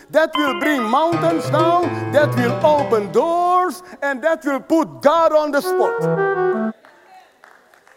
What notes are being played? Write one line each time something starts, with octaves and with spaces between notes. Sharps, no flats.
C6
F4
E5
D#6
D#3
E3
C3
F4
A2
B2
F#3
G3
F2
G3
F#4
A#4
E3
G4
F#4
A3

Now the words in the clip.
That will bring mountains down, that will open doors, and that will put God on the spot.